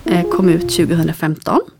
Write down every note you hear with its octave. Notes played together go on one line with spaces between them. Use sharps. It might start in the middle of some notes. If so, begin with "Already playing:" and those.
E4
F4
G#4
F4